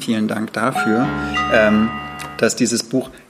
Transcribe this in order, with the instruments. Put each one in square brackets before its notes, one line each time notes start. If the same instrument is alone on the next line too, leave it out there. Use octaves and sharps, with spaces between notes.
[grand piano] G#3 [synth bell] F#5 F6
[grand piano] D2 D3 G#3
[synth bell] D#6 B6 F7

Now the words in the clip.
Vielen Dank dafür, ähm, dass dieses Buch